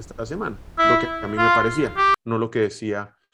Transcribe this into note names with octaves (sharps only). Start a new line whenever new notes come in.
E4
F4
G4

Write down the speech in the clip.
esta semana, lo que a mí me parecía, no lo que decía